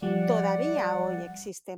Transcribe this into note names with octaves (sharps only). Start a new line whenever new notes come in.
F3 G3 D5 F#5